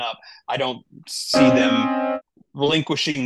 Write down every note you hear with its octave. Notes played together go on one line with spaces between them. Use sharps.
C4 C#4 D#5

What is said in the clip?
up, I don't see them relinquishing